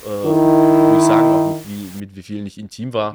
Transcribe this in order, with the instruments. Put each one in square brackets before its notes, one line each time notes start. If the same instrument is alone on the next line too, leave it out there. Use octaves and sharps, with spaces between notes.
[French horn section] D#3 E4